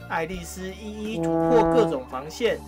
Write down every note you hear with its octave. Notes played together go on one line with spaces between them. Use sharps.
E3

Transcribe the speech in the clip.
爱丽丝一一突破各种防线。